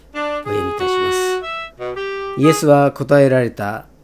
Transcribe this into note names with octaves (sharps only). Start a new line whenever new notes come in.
D4
G#4
F#4
E5
B2
G4
G#4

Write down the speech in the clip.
お読みいたします。イエスは答えられた